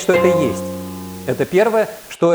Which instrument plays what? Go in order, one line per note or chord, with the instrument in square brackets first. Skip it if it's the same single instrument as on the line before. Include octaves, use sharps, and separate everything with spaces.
[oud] F#2 F4 C5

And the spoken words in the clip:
что это есть. Это первое, что